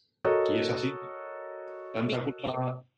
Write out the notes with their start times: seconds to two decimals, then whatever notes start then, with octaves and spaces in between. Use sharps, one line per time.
0.24 F#4 A4 A#4 C#5 D#5